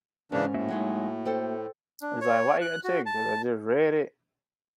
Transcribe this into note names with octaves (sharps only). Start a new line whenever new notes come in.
G#2 C#3 E3 C#4 D4 A#4
A2 A#3 F#4 E5
F#3 G#3 D#4
A4 C5 G5
D4
C#5
F#6
F#4
A5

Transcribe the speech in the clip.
It's like, why you gotta check? Because I just read it,